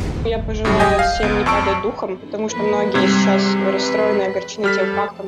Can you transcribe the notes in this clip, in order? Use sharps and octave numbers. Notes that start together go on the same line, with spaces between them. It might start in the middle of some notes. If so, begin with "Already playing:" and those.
A2 C#3 F#3 G3
G4 D#5 G#5 G6
F5
C#2 B3
F2 A5 C#6 E6 D7
F3 A#3 B4
G#2 C3 G3 G#6
B4
G3 A4 F6 B6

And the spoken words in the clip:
Я пожелаю всем не падать духом, потому что многие сейчас расстроены и огорчены тем фактом,